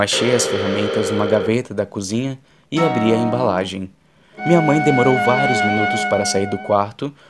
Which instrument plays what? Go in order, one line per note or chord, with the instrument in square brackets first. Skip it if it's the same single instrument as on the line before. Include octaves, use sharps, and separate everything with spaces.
[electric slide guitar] F#4 G4 A4 A#4 C5
[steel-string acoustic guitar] F#3 C#4 F#5 [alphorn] D#4 [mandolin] F#4 E5 A#5
[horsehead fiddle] G#3 F#5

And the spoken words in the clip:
achei as ferramentas numa gaveta da cozinha e abri a embalagem. Minha mãe demorou vários minutos para sair do quarto,